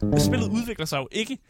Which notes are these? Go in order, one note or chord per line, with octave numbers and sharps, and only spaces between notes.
G#2
D3
G2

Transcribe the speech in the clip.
spillet udvikler sig jo ikke.